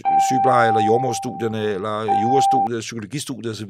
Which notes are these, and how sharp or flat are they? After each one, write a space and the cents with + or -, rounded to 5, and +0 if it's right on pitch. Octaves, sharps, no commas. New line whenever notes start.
G5 +0
G5 +10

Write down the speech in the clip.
sygepleje- eller jordmorstudierne, eller jurastudiet, psykologistudiet osv.